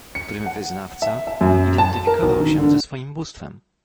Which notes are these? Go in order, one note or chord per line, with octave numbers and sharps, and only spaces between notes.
C#7
F#5
E5
E5
F#2
A5
A#4
B1
D#3
D3